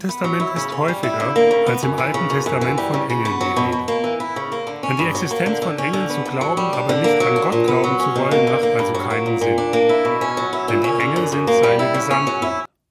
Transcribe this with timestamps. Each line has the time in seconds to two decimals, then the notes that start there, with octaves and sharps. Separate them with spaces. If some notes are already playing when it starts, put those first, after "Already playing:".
0.09 B3
0.24 F#3
0.40 E4
0.56 C#3
0.72 C#4
0.88 G3
1.03 E4
1.20 D3
1.36 A#3
1.51 C#3
1.67 B3
1.83 F#2
1.98 E3
2.14 C#3
2.30 F#2
2.46 F#2
2.61 E3
2.78 G3
2.94 C#3
3.10 C#3
3.25 B3
3.41 F#3
3.56 B2
3.72 B2
3.88 A#3
4.04 E3
4.20 E4
4.36 C#3
4.52 A#3
4.67 D3
4.83 C#4
4.99 G2
5.15 F#3
5.31 A#3
5.46 D3
5.62 D3
5.78 C#4
5.93 D3
6.09 B3
6.26 G2
6.41 F#3
6.57 G3
6.73 D4
6.89 D3
7.04 A#3
7.20 F#3
7.36 D4
7.52 A#2
7.68 B3
7.84 F#3
8.00 C#4
8.16 B2
8.31 A#3
8.47 D3
8.63 A#3
8.79 G2
8.94 F#3
9.10 A#3
9.26 A#2
9.41 A#2
9.58 D4
9.73 A#3
9.89 E4
10.05 B2
10.21 C#4
10.37 F#3
10.53 E4
10.68 A#2
10.84 C#4
11.00 D3
11.16 F#2
11.32 F#2
11.47 A#3
11.63 G3
11.79 E4
11.94 C#3
12.11 C#4
12.27 F#3
12.42 E4